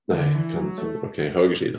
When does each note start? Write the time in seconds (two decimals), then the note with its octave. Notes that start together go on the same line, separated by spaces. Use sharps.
0.13 D3
0.35 E3
0.56 F#3
0.78 A3